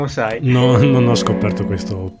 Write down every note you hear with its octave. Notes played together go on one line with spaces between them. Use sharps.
F#3 A3 C#4 B4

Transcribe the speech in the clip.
lo sai. No, non ho scoperto questo